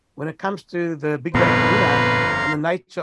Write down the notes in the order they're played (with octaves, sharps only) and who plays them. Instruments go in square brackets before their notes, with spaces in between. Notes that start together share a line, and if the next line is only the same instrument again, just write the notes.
[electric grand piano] G1 F2 [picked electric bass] A#2 B3 [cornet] B4 [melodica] F5 A#5 C6